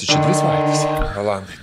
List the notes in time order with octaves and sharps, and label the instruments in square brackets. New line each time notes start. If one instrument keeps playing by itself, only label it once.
[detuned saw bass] D3 [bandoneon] D#3